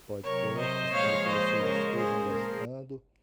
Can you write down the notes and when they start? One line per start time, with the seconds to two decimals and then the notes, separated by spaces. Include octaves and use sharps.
0.25 C3 F#3 A#4 C#5
0.59 C5 D#5
0.93 A#2 F3 G#3 C#5 F5
1.28 C5 D#5
1.62 C#3 G#3 A#4 C#5
1.97 G#4 C5
2.31 A#2 F3 G#3 A#4